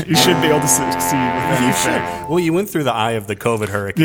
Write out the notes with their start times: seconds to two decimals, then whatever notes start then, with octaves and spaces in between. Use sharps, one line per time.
0.14 F2 C3 B3 A5